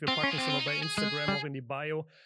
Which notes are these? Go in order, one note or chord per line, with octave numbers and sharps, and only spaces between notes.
C4 F4
C#4
G#4
C4 G4
F4
D#4
C#4
G#4
G#3 G#4
G3